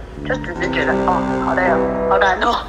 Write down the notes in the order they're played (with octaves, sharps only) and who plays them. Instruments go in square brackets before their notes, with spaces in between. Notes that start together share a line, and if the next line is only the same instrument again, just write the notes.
[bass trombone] D2
[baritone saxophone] C3 [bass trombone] E3
[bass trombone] G3
[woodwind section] B2 E3 [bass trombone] G3